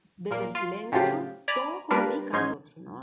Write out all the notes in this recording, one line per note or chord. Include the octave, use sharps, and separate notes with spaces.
A#2 A#3
F4
A2 C#3 F3 F#3 F4 G4
D5 G#5 A#5 B5
G3 A#3 D4 F4 A#4 B4
G#2 C#4 D#4 C6 G#6